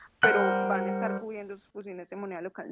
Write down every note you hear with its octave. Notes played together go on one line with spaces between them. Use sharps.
G3 A#4 C5 F#5 F#6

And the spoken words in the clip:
pero van a estar cubriendo sus posiciones de moneda local.